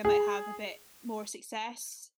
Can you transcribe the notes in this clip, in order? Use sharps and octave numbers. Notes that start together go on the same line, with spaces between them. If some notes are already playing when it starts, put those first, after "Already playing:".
G#4